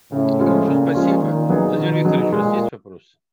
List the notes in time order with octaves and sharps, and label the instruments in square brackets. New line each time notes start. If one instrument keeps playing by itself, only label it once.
[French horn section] A2 [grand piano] C#3
[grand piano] F3 G#3 C#4 F4
[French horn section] A#2 [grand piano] C#3
[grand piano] F3 G#3 C#4 F4
D#3
F#3 B3 D#4 G#4
[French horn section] B2 [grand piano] D#3
[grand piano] F#3 B3 D#4 G#4
[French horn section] A#2 [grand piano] G#3